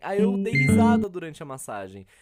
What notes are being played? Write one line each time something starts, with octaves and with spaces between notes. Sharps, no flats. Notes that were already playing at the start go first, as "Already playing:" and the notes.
G3
C#3 C7
G2 A3